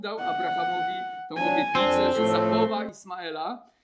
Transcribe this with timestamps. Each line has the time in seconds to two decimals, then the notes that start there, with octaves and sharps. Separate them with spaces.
0.20 F#5
1.37 F#3 D4 G#5
1.75 F2 C4 D4
2.16 A2 F3 A3 A4